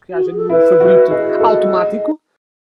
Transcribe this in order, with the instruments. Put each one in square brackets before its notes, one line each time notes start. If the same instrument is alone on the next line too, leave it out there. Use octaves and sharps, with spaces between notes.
[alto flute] F#4
G#4
A4
[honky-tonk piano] E4 [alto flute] B4
[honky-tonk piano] F#4
[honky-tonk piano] G#4 [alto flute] D#5
[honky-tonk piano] A4
G#4